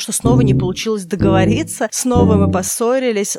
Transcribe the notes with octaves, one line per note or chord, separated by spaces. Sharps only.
E1 D2 C3
A1 G#2 E3
F#2 D#3 G3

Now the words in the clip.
что снова не получилось договориться, снова мы поссорились,